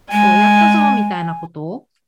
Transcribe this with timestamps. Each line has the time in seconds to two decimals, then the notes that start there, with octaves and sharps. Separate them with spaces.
0.12 G#3 G#5